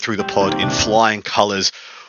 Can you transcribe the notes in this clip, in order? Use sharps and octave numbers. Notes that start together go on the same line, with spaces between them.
G3 C4
D#3 A#3
C4
C2 D4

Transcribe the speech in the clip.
through the pod in flying colors.